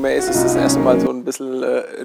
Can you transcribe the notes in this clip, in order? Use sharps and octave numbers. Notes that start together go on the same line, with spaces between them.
F#4
F4
C2 D#4
C#4
F#3
A#3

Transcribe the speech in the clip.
mehr ist, ist das erstmal so ein bisschen äh,